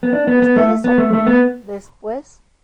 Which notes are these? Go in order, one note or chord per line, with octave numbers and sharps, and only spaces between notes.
B3
D4
B3
B3
A3
B3
A3
A3
B3